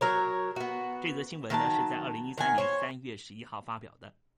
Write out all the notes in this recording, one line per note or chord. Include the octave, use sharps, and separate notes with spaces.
F#3 A#4 C#5
B3 F#4
D#3 F#3 F#4 A5
D#3 F#5 G#5
C5 C#5